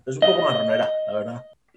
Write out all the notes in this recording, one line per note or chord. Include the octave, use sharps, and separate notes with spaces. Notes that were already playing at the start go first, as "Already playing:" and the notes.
D#5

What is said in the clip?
Es un poco marronera, la verdad.